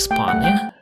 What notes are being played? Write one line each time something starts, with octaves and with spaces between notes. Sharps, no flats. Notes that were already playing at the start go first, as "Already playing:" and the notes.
Already playing: G4
A3 G5
F#5
A3
G5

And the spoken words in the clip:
спаны,